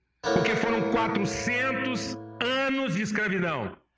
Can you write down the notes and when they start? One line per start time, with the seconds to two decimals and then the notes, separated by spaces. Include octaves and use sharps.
0.24 A2 A#3 B3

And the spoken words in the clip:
Porque foram 400 anos de escravidão.